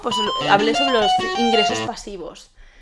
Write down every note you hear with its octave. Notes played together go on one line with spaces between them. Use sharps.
B5
C6
D3
D4
F5
C6
F#5
F#4
G5
F5
A2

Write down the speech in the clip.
Pues hablé sobre los ingresos pasivos.